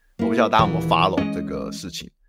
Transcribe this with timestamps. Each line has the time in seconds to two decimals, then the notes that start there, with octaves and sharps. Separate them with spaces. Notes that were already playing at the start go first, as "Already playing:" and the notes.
0.19 A#3 E4
0.59 D#1 E3
1.17 G#3 C#4 D#5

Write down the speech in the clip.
我不晓得大家有没有 follow 这个事情，